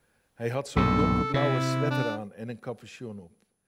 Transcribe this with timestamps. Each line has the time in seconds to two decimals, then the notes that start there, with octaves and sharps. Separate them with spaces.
0.76 B1 G2 A#2 A4
1.34 C3 E4
1.90 D4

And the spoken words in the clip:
Hij had zo'n donkerblauwe sweater aan en een capuchon op.